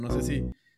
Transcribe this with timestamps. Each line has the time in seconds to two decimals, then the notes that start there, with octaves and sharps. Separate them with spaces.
0.09 B1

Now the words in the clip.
No sé si,